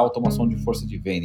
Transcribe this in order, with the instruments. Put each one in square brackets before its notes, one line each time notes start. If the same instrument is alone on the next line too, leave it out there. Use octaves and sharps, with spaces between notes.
[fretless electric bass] G#1 C#3 G#3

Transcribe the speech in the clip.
automação de força de venda.